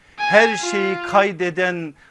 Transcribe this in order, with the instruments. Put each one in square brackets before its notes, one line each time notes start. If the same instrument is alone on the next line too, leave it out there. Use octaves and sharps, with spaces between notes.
[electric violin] G#5
F4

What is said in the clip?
her şeyi kaydeden